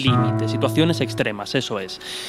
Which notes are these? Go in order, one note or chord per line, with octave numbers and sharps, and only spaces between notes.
B2
A2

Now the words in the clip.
límites, situaciones extremas, eso es.